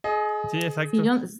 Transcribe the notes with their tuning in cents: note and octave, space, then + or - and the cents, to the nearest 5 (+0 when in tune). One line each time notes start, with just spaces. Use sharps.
G#4 +30 D#5 +0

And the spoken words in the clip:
Sí, exacto.